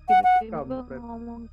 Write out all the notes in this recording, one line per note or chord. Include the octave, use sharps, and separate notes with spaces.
F#5
F#5